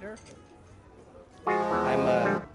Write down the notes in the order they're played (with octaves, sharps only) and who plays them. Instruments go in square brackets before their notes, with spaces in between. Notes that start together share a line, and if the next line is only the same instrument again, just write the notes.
[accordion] F3 G#3 [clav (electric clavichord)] F4 F#4 G#4
[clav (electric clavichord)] E2 E3
D3 G3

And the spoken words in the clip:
her? i'm uh